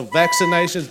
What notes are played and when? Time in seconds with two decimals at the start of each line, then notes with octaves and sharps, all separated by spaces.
0.12 B5